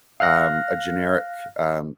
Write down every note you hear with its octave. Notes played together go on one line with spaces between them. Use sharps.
F5 F6 F#6 A#6